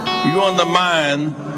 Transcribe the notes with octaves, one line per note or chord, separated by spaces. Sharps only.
F#4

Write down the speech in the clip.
you undermine